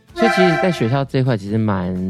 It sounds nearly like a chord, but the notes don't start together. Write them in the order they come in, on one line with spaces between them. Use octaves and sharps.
F4 E5 G5